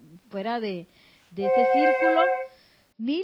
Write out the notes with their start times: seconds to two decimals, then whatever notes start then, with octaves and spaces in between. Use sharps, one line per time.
1.41 C5 F#5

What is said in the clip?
fuera de, de ese círculo, ni